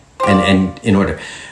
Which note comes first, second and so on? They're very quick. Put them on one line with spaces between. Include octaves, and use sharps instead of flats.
C5 G4 F4 D5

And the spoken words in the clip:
and, and in order.